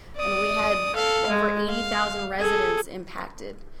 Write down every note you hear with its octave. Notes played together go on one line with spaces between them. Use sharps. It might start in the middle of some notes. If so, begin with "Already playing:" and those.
D5 D#6
A4 F5
G#3
F5
G#4 A4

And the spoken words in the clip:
I mean, we had over 80,000 residents impacted